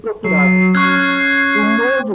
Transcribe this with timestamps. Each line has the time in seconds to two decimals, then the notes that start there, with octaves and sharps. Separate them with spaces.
0.24 F#3 C7
0.75 C#4 C#6 F6 F#6 G#6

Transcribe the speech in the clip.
procuravam? O novo